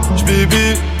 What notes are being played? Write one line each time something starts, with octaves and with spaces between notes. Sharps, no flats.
F#3
G2
D3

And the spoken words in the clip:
j'bibi